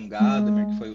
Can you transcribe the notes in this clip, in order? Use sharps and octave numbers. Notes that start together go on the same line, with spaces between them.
G#3